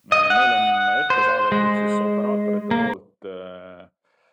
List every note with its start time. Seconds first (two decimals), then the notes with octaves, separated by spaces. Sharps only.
0.12 D#5
0.30 F#5
1.10 C5
1.52 G#3
2.71 A#3